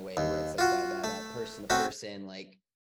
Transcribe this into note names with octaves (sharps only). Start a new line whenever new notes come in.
D#2
F4 F#4
A3
A3 C4 C#4 F#4